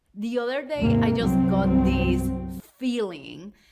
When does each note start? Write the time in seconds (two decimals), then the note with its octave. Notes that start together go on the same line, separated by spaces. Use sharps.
0.77 D#2 G#2 C3 A#3
1.20 C2 G2 F#3 C4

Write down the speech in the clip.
The other day, I just got this feeling